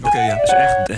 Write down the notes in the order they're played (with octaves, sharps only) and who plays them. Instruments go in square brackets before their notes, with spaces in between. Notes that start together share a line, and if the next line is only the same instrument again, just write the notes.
[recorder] G#5
F#5
E5
D5
[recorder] C#5 [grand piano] F#5